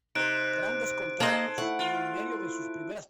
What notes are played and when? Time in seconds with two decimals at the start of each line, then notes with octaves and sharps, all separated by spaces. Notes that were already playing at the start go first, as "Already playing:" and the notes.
0.15 C3 D#4 C5 F#6 D7
1.20 A#3 G#4 A4 C5 D#5
1.58 A3 E4 F#5
1.79 F4